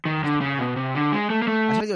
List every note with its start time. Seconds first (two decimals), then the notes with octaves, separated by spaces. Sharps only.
0.05 D#3
0.24 D3
0.41 C#3
0.59 B2
0.76 C3
0.95 D3
1.12 G#3
1.30 A3
1.42 A#3
1.47 A3